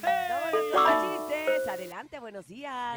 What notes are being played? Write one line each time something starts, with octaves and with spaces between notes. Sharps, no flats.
F5
A4
F#4 D5 F#5 C#6 D6 E6
D#4 E5 B5
C5